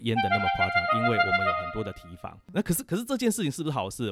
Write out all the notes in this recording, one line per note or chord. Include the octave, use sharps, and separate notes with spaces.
G5
F5
G5
F5
F5
D#5
F5
F5
F5
D#5